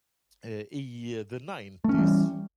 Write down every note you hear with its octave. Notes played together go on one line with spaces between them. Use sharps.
E3 G3 A3 C#4